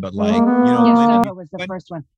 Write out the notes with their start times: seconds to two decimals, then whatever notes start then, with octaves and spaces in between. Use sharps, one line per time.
0.16 G#3
0.32 A#3
0.46 B3
0.76 A#3